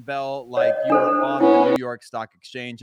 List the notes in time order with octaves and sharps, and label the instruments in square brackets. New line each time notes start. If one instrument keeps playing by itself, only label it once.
[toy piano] C#5 D#5
D4 A4 C5
[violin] B3 C#4 [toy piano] E4